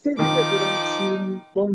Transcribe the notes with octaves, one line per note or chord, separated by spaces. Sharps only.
D#3 F3 D#4 D6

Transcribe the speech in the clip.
teria durante um bom